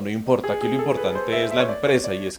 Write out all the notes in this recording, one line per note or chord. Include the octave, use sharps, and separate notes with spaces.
G#4
G#4
A4
B4
C5
E5
E5
C#5
D5
C#5
D5